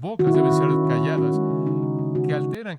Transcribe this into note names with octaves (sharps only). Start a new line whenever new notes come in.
D#3 F#4
E4
C#4 F#4
D#3
C#4
D#3
D#3
C#4 F#4
G#3
C#3
C#3 D#4
C#3
C#3
C#3 F#4
C#3